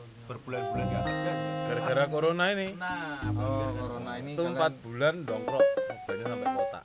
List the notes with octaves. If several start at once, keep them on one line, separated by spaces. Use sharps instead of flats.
G4 F5
B1 G2 C4
D#3 A#6
D4
G#1 D#4
B3
A5
C#5
C5
F#5
A#4
B3
C4
C#5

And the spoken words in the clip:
berbulan-bulan nggak kerja juga Gara-gara corona ini. nah apalagi oh corona ini Itu empat bulan dongkrok banyak sampai kota.